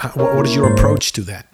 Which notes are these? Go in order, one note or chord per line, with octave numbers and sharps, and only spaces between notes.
C#4 A#4 C#5
A#2 E4
G#2 C5